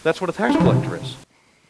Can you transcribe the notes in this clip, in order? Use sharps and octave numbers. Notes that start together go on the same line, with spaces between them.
D4
E4
F3
C3